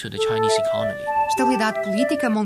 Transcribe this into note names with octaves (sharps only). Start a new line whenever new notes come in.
A4
E5
D5
A5
G4
E5
D5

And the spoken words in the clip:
Estabilidade política, mão